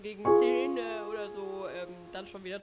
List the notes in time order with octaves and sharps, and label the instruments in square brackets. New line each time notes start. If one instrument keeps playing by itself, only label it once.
[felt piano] F4 G#4 G#5 C#6